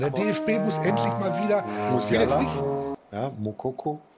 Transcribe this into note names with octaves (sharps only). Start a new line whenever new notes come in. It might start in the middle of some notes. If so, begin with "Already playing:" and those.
D#4
D#3
A#2
F4
G#2
D#2
C#3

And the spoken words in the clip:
Der DFB muss endlich mal wieder. Musiala, jetzt nicht- ja, Mokoko.